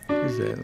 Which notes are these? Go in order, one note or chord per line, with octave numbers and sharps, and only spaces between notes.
D4 F#4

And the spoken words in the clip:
Wir